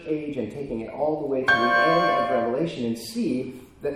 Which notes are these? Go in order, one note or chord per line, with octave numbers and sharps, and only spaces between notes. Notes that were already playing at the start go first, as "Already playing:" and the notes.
C5 D5 F5 C#6 G6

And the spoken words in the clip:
age and taking it all the way to the end of Revelation and see that